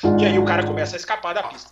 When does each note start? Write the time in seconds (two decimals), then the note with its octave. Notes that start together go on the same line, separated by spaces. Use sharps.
0.03 G#1 G#2 G#3 D4 F4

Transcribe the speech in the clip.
e aí o cara começa a escapar da pista.